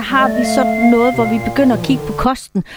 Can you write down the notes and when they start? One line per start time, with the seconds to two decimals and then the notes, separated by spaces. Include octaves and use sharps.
0.10 G3
0.18 A3 D#5
0.26 D5
0.34 D#5
0.43 F5
1.14 C3
1.19 A#2
1.75 F3
1.85 D#3
1.96 D3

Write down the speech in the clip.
har vi sådan noget, hvor vi begynder at kigge på kosten,